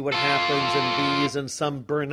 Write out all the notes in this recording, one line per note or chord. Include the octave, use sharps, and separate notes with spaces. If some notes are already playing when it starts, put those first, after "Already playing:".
F4 A4